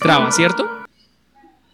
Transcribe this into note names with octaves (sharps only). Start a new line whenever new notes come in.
D5
D4
B4
A3
A#4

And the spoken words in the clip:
traba, ¿cierto?